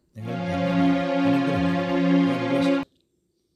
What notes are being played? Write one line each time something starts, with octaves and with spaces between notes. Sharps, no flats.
F3 C#4 F4